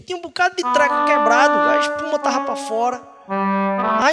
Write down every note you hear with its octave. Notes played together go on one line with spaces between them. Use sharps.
B3
D4
C#4
G3
B3
A3